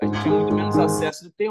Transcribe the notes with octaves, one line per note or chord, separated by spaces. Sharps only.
G#2
D#3 G#3
G#2
D#3 G#3